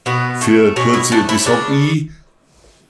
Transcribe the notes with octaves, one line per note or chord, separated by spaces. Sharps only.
B2 B3
A3
B2 C#4
E4
A3 D4
E4
C#3 D4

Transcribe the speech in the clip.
Für kurze, das hab ich